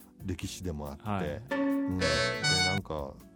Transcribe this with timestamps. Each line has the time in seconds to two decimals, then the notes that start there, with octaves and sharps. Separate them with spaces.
1.51 C#4 A5
2.01 B1 A3 B4 C#5
2.43 D3 F#5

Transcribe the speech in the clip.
歴史でもあって、うん、でなんか